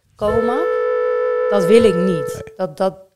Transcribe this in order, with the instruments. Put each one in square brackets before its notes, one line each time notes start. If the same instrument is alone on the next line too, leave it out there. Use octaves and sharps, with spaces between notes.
[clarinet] A4 [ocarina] B4